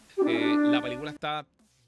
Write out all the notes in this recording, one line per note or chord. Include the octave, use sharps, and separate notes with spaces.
G4
D4
E4
C#4
D4